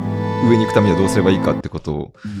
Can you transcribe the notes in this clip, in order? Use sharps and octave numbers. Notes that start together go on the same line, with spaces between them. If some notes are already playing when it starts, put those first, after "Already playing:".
Already playing: G#2 E3 G3 B3
A4 B4
A2 E3 A3 C4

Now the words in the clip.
上に行くためにはどうすればいいかってことを